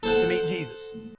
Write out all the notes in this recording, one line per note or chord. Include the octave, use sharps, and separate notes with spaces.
A4 C5 F#5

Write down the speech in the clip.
to meet Jesus.